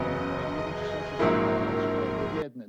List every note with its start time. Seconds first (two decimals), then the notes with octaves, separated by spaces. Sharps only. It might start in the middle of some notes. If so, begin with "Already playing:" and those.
Already playing: F#1 E2 C#3 F#3 B3 D#5
0.45 G#4
1.19 A#1 G#2 F#3 A#3 E4 A#4
1.94 G#4